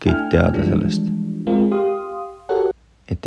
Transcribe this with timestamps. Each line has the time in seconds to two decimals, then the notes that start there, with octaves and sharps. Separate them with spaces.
0.05 A3 D4 E4 G5 G#5 F6
0.53 E3 F3 G3 G#3 D4
1.47 G#3 C4 F4 G#4 A#4
1.71 G4 F5 C6 D#6
2.49 F#4 G4 A4 A#4 C#5 F#5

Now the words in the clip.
kõik teada sellest. et